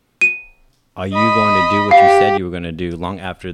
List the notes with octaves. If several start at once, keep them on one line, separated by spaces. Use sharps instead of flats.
D#7
D#5 B5
G4 F5